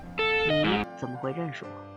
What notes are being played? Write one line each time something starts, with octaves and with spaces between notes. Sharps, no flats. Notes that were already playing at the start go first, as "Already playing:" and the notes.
A4
D#5
G#2